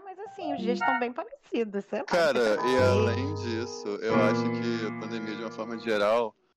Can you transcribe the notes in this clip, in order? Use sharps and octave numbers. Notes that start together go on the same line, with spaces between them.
G5
D#5 F5 F#5
G3 F4
F5 F#5 G#5 A#5 F6
D#3 B3 G#4
G2
A#2 E3 B3